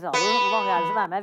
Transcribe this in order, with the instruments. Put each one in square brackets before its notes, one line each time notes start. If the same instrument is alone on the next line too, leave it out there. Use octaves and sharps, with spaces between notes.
[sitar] B3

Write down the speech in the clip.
salen. Hvor mange er det som er med?